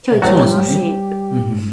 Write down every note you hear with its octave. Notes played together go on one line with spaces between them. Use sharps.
A#1 F#3 G3 E4 F#4 G4 C5 C#5